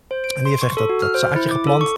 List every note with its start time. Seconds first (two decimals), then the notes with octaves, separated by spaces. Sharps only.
0.11 C5
0.24 D7
0.45 C6
0.61 C#6
0.77 A4
0.89 F#4
1.02 F6
1.15 C5
1.36 E4
1.51 D6
1.67 A4
1.81 C#6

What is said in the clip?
En die heeft echt dat, dat zaadje geplant.